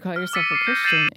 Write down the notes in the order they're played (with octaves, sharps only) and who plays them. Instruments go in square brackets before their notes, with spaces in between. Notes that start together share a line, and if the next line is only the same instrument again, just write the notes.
[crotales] F6
D6 E6 A6 B6 C#7 D#7
D6 C7
G6 A#6
G6 A6 C7 D#7 E7 F#7